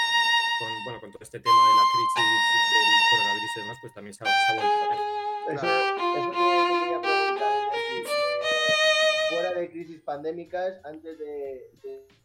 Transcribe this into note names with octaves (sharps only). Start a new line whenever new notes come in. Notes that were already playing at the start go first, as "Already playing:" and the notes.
Already playing: A#5
C6
A#5
G5
G#4
G#4
G4
F4
F4
G4
G#4
A#4
D5
D#5